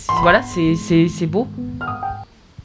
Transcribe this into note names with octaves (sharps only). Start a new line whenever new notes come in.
G#2 C6
B5
C6
B3
G#3
D#3
G#2
B3
F6
G#2 D#6
G5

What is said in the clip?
voilà, c'est beau.